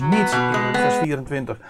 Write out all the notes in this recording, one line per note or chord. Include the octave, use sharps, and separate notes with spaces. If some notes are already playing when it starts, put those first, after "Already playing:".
Already playing: F#3
B3
B2
G#3
B3